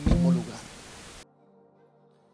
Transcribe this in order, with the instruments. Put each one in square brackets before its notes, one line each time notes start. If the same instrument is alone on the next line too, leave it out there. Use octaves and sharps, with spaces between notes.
[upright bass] E3
F3